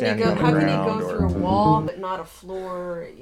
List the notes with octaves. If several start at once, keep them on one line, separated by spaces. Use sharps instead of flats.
F3
D#3
F2
G2
G#2
D#3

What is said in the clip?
standing go? on the How can he ground, go or through a wall but not a floor?